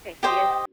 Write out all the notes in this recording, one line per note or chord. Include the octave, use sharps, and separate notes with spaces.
G4 C5 D#5 G5